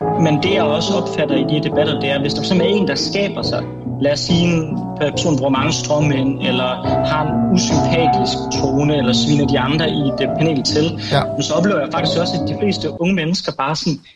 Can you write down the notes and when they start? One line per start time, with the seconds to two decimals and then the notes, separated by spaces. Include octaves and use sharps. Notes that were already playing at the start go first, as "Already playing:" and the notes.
0.01 A1 G#4
0.44 A2
0.87 G3
1.30 E3
1.72 A1 A4
2.14 A2
2.57 G3 A#4
3.00 E3
3.42 B1 B4
3.86 B2
4.29 B1
4.71 F#3
5.13 B1 C5
5.56 B2
6.00 B1 B4
6.42 F#3
6.84 C2 E5
7.28 A#2
7.70 C2 E5
7.99 F#5
8.13 G3
8.55 C2
8.98 A#2
9.41 C2
9.83 G3
10.00 D5
10.08 D#5
10.18 E5
10.26 A1 F5
10.69 G#2
11.11 G3 E5
11.54 D#3 D#5
11.97 A1 C#5
12.40 G#2